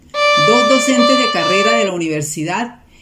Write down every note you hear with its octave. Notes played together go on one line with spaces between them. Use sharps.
D5
D5
D5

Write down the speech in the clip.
dos docentes de carrera de la universidad